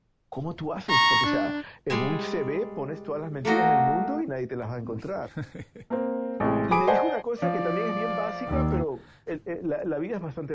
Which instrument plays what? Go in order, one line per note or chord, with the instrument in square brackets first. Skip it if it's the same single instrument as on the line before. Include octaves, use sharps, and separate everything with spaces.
[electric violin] A#5 C#6
D4
[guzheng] G3 G#3 G#5
A3 A#3 F#4 D#5
[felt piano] A#3 C4
A1 C3 G#3
G#4 G#5 B5 D6 D#6 D7
C5 D5 D#5 F#5 G#5 A5
[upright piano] F3 [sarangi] D5
[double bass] D#2